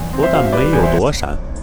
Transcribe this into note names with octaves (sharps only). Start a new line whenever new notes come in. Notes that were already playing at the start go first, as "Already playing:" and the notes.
Already playing: E2
C4
C5 E5
B2 F5
E5
G3 B4 D5
E2
C5 E5